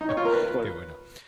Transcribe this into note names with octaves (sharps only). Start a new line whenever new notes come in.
D#4
C#5
F4
A#4
B4